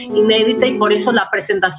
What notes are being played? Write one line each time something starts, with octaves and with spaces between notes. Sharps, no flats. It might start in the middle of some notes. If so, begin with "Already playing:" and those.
Already playing: B3
A3 G#4
A3 A4
G#3 F#4
A3
G#3
G#4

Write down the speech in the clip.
inédita y por eso la presentación